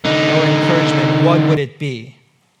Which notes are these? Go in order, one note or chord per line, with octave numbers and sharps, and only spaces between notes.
D3 D#4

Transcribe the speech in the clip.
or encouragement, what would it be?